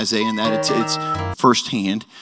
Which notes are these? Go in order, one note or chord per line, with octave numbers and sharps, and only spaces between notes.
B5
D#3 C#5
D#3 D5
A#5 E6
F#2 A#3 E4